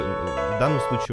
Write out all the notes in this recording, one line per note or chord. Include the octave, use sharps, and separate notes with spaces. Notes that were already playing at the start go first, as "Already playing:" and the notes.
Already playing: A4 B4 C#5
C#5
B4 E5
B4 E5
A4 C#5